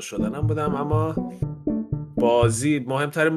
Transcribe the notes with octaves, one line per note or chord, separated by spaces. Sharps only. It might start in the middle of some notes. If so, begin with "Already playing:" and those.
F#3 A3 D4
A2
F#3
B3
A2
F#3 B3
D3
A3 D4
D3
A3 D4
A2